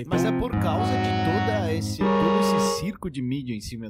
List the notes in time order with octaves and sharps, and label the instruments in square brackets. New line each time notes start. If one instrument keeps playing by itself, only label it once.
[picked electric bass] C3 F3
F2 G#2
[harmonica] F#3 F#4
[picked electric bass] G3 [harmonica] G#4 A#4 C#5